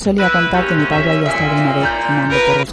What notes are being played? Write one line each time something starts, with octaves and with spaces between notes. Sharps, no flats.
E4 F#4 B4
C3 A#3 C#4 G4
C#4 E5
A#2 E5 G#5
D5 A#5 G6
A#4 B4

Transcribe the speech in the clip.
solía contar que mi padre había estado una vez fumando porros